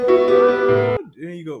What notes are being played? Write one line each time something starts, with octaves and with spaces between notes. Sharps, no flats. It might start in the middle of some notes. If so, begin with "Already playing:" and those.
Already playing: B3
E4 F#4
B3 G4
B3
A2